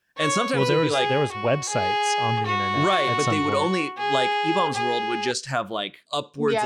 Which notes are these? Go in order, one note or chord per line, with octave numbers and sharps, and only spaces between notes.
C#5
B4
G#4
F#4
G#4
F#4
G#4
G#4